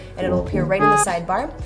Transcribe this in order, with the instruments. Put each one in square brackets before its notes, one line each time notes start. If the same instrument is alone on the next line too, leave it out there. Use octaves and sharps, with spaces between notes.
[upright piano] F#3
F2 F3
D#2 D#3
[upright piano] D3 [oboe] G#4